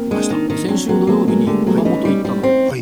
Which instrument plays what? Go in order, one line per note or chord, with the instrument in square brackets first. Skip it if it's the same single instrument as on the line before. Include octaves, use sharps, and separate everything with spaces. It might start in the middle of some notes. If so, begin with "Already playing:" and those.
Already playing: [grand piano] A#3 C4
[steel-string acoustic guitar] G#3 [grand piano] C4 D4
[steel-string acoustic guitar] D#3
D#3
[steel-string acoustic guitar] F#3 [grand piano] C4 D4
[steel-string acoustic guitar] F#3 [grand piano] A#3 C4
[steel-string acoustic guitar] F#3 [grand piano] A3 B3
[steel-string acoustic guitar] F#3 [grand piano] G#3 A#3
[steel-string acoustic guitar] D3 [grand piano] G3 A3
[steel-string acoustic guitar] F#3 [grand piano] A3 B3
[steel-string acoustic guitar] E3 [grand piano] C#4 D#4
[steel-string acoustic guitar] G3
G3
C4